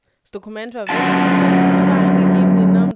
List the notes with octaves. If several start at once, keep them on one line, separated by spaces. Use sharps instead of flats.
F#2 D3 D4 F4 F#4 A5